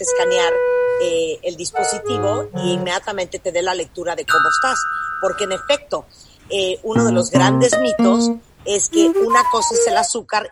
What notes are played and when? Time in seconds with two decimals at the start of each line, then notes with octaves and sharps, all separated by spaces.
0.07 B4
1.74 A4 A#4 D#5 F#5
2.03 G#2 G#4
2.51 D3 D#3 F3 F#3
4.28 D#6 E6 F#6 G6 F7
6.96 A#2
7.35 C3
7.73 D#5
7.99 A#3
8.93 E4
9.14 G4
9.30 C6
9.44 B5
9.59 A#5
9.73 A#4
9.89 F5